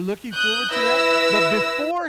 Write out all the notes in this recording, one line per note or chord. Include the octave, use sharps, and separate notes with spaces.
D#6 F#6 G6
E4 B4 E5 E6 A#6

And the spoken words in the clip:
looking forward to that but before